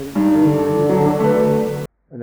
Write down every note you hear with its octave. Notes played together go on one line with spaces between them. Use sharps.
G2 D#4
D3
F#3
A3 B4